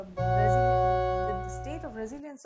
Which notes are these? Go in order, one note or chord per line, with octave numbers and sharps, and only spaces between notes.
A#1 F#4 C#5 F#5